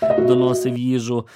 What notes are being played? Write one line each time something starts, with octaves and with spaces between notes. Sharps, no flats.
E5
D#5
F#4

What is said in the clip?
доносив їжу.